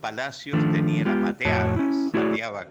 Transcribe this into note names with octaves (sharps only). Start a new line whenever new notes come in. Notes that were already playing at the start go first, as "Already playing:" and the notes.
D#3 F3 A3 D4
G#3 B3 F4 G4
F2 A2 F#4 C#5 A5
C#4 E4
A3 E4 F#4 G#4 C#5 D5